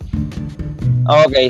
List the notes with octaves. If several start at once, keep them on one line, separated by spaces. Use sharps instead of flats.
D3
D3
D3
B2